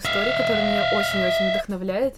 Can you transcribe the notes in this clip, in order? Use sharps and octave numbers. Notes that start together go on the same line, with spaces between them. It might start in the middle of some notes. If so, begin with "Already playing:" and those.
E5 F5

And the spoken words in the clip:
историй, которая меня очень-очень вдохновляет.